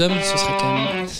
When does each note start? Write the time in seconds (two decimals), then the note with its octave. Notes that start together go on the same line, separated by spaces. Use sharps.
0.10 G3
0.76 A3
0.84 G3
0.91 F#3